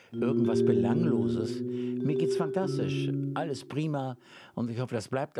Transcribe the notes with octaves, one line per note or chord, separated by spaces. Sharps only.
A#2 F4
E4
F4
G4
G#4
G4
F#4
F4
F#4
B2
G4
G4
F#4
C#3 E4
F4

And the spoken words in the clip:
Irgendwas Belangloses. Mir geht's fantastisch. Alles prima. Und ich hoffe, das bleibt